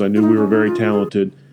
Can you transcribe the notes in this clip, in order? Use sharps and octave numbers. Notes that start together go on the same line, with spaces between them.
F4
D#4
C#4
D#4
F4
F4
G#4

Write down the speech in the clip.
I knew we were very talented,